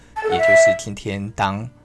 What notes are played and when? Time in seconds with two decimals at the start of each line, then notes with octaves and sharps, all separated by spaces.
0.16 A5
0.23 A4
0.31 F#5
0.38 E5